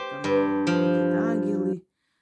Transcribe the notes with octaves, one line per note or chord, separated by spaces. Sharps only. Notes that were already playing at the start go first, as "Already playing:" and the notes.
Already playing: G4 C5
G2
F3